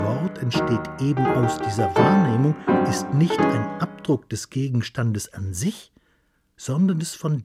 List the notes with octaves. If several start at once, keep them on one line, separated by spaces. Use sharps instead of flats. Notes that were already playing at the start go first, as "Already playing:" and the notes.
Already playing: G2 E3 G#3 A4
D#2 D#3 F#3
G4
D#2 D#3 F#3 G#4
G4
G4
G4
G#1 F#2 D3 G3 C4 A4
G#1 F#2 D3 G3 C4
A4
G2 E3 G#3 C#4 G#4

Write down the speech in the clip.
Wort entsteht eben aus dieser Wahrnehmung, ist nicht ein Abdruck des Gegenstandes an sich, sondern des von